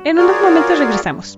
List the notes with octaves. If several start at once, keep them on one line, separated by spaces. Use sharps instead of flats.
F4 F#4 G#4 A#4 C#5 D5